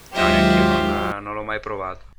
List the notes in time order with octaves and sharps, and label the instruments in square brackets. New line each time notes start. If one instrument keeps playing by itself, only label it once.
[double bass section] D#2 F#3 G#3 [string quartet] F4 G4 C5 [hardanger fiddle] D#5 E5